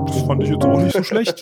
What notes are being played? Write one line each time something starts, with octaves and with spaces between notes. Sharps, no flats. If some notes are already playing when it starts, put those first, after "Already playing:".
Already playing: F#1 F#2 D#3
F#1
G#3
G#1 C#4 F4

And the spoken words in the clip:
das fand ich jetzt auch nicht so schlecht.